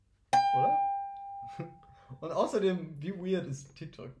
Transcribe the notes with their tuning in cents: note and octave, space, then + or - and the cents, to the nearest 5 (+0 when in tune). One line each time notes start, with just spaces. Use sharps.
G5 +25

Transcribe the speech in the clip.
Oder? Und außerdem, wie weird ist TikTok?